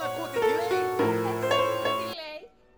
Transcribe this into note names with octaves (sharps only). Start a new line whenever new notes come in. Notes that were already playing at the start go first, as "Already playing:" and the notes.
Already playing: A#2 F3 C#5 F#5
A#4
A4
F#4
A2 F3 A#4
C5
C#5
C5
C#5